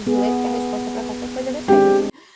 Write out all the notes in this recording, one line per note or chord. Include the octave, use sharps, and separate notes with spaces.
B3 G#4
G#3 C4 D4 G4